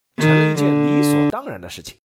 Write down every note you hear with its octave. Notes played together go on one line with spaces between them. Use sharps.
D#3
D3